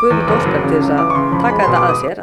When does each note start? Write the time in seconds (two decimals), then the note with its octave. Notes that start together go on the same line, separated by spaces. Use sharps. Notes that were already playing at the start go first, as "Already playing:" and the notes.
Already playing: D6
0.10 E2
0.27 F#1
0.46 F#3
0.62 C#3
0.80 C#2
0.97 E3 D6
1.10 C#6
1.15 C#3 C6
1.32 F2 B5
1.50 G#3 B5
1.63 B2 C6
1.76 D6
1.89 D#6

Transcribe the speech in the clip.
Guðmund Óskar til þess að taka þetta að sér